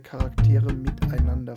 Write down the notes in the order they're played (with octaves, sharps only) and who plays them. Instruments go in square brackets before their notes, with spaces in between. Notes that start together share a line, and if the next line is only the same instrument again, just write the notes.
[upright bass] A#3
A2 A#3
F4
A#3
D3
D2